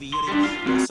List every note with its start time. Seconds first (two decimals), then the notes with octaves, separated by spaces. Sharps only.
0.14 C6
0.28 G3 D4
0.44 F4
0.67 C4 F#4